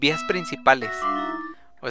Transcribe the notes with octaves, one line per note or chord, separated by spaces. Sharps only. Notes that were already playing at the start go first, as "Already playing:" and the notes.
B3 E5 E7
F#4 E5 A#6
G3 D4 F5 C6 D6
D#4 E4 A#5 A6